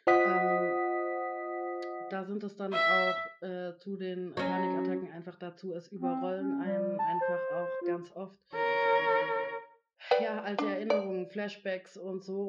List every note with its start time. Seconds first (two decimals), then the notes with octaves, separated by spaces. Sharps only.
0.07 F4 C5 D#5 F#5 D#6 B6
2.72 E5
4.37 F#3 C#4
5.99 C4
6.37 C#4
6.64 G3
6.99 A5
7.21 C5
7.81 F4
8.56 A#4 C#5
10.11 B4 D5 G5
10.59 D4
10.90 D5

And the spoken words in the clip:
Ähm, da sind es dann auch äh, zu den Panikattacken einfach dazu, es überrollen einen einfach auch ganz oft ja, alte Erinnerungen, Flashbacks und so.